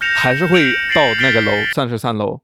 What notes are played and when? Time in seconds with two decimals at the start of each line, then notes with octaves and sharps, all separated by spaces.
0.01 F6 G6 A#6 C#7 E7 F7
0.54 G6 C#7 D7 F7 F#7
0.89 A6 C7 D7 F#7
1.18 F6 A6 B6 C7 D7 G7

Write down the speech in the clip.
还是会到那个楼，三十三楼。